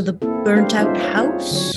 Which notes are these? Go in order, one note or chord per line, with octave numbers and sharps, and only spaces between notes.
A#3 C4 E4 A4
D4 G4 B4 C5 F5
G3 C#4 D#4 F4 C5 E5
C#5 F5
C4 F4 G#4
D3 F#3 C#5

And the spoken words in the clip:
the burnt out house.